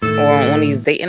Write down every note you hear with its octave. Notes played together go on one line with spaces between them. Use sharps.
A2 D#3 A4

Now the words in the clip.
or on these dating